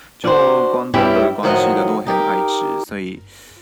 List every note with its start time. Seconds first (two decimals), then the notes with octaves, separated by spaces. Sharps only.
0.24 D4 F#4 C5
0.94 G2 G3 C#4 E4 G4 E5
1.43 A2 D#3 F3 F#3 A4 D#5
2.07 D#4 G4 A#4